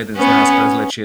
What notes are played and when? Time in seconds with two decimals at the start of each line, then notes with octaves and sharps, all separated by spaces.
0.16 B3 C#4